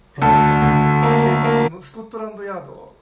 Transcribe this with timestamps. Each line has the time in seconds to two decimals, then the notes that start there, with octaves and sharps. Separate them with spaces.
0.22 D2 A4
0.62 D2
1.03 A#3
1.44 A#3